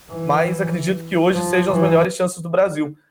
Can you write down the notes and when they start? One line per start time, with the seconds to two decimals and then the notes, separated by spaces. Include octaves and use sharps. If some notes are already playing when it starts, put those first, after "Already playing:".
0.11 E3
1.33 F3
1.72 E3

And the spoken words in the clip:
mas acredito que hoje sejam as melhores chances do Brasil.